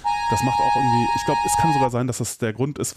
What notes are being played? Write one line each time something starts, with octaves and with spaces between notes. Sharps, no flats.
G#5 A#5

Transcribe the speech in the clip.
das macht auch irgendwie, ich glaube, es kann sogar sein, dass das der Grund ist,